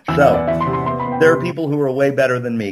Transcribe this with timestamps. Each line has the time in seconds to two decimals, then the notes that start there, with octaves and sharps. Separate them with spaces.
0.08 E2 E6
0.21 F#5
0.28 B3
0.34 D5
0.47 E2 E5
0.61 C6
0.67 C3
0.73 C6
0.86 B3 C6
0.99 B5
1.06 B3
1.12 G5
1.25 C3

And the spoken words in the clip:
So there are people who are way better than me.